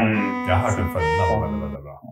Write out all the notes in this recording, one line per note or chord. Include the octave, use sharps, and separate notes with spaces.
B3
A#4
G#3